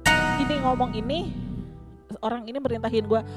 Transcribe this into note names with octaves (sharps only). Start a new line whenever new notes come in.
D#1 B1 D#4 F#5 A#5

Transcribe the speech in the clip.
ini ngomong ini orang ini merintahin gua,